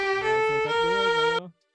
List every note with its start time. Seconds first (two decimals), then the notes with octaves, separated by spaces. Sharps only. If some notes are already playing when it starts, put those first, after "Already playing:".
Already playing: G4
0.23 A4
0.68 A#4